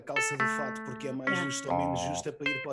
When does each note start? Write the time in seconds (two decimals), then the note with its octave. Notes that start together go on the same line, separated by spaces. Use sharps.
0.16 A4
0.40 A3
1.27 C#4
1.70 F2
2.46 C5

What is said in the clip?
calça do fato porque é mais yeah. justo ou menos justa para ir para